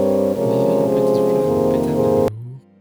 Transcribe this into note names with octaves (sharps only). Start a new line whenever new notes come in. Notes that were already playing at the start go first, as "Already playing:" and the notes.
Already playing: G2 G3 C4 A#4 C#5
C3 F3 G#3 C#4 A#4 C#5
G#4 C5
F2 C3 D#3 A#3
G#4 C5